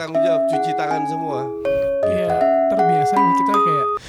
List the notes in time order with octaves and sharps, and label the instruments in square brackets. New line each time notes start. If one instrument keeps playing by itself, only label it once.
[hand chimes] C#4 E5
E4 G#4 F#5
C#4 G#5
E4 G#4
C#4 C#5
G#4 D#5
F#5
C#4 E5
G#4 F#5
C#4 B5
G#4 D#6